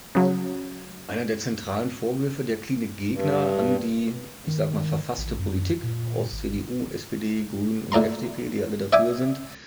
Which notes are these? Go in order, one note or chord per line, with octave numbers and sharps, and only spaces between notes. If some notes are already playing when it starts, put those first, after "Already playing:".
C#3 F#3
G2
D#3
A1
F#2
A#2
G#1
A2 D5 A#5 C6
D5 E5 G5 G#5 D6 D#6